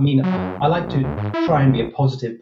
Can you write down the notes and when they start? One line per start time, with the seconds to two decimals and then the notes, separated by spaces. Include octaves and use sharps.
0.23 F#3
0.37 F#2
0.59 G#1
0.72 G1
0.87 B1
1.03 D2
1.17 G#2
1.34 E4
1.47 F1
1.67 A1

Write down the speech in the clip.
mean, I like to try and be a positive